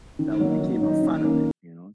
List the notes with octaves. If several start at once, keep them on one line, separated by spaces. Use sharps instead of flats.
D#3
F#3 A#3 D#4
D#3
F#3 A#3 D#4
D#3
A#3 C#4